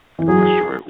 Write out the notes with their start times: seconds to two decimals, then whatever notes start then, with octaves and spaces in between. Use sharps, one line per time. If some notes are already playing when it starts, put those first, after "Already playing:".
0.19 E3
0.28 F#3 G#4